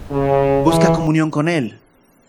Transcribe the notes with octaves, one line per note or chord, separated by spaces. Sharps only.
C#3
E3